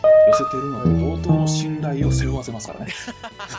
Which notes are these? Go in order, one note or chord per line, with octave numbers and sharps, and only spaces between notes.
D#5
D#6
E2
D#3
C2